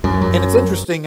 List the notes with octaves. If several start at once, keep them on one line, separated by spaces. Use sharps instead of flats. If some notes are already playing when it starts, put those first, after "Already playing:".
F#2
F#2